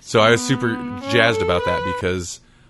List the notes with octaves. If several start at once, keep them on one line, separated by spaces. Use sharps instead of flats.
B3
C#4
A4
B4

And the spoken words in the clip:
So I was super jazzed about that because